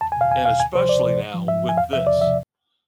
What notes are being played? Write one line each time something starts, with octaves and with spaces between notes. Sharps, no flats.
E2 A5
G#5
B2 F5
E2 G#5
B2 F5
D2 G#5
C3 F3 C5
D2 D5
C3 F3
G#2
F3
G#2 E5
F3
G#5
E2 F5
C3 F3 E5
E2 D5
C3 F3 E5